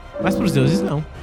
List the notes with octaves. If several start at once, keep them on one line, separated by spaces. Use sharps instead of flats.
D5
G#2 E3 G3 B3 C#5
G#2 E3 G3 B3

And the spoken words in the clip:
Mas pros deuses não.